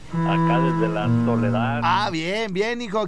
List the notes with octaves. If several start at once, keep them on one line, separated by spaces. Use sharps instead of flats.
E3
A#2